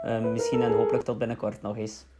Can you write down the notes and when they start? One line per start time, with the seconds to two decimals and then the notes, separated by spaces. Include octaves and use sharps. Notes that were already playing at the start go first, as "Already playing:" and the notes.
Already playing: E5
0.24 B4
0.39 A#4
0.54 A4
0.68 G#4